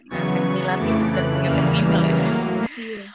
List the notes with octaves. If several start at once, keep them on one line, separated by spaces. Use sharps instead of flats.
E2 C#3 F#3 B3 C#6
F2 C#3 E3 A3 D6
F#6
E2 C#3 E3 G3 A#3 F6
A2 F#3 A#3